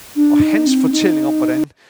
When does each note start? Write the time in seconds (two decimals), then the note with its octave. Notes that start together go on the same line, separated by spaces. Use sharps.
0.16 D4
0.41 D#4
0.67 C4
0.92 D#4